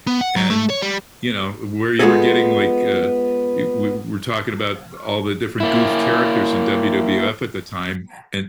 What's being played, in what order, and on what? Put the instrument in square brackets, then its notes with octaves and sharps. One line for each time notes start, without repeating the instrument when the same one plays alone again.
[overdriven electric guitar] B3
F#5
F#3
A3
C#5
G3
[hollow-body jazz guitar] G#3 B3 C4 F4 G#4 A4
[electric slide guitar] A#3 E4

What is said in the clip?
and you know where you were getting like uh, we were talking about all the different goof characters in WWF at the time, and